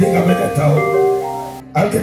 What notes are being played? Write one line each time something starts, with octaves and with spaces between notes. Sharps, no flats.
G4 A4 C5 D#5 F5 G5
A#4 F5 D6 G6 D#7 F#7
F#4 G4 A#4 F5 D6 C7
G4 C#5 F#5
F5 G5 A#5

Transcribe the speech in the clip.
dígame que esta hora. Alguien